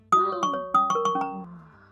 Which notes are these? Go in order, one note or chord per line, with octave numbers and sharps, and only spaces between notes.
F#4 D#6
C#5
C#6
C#5
C#4 D#6
C#6
A#4
C#6
C#4
A#5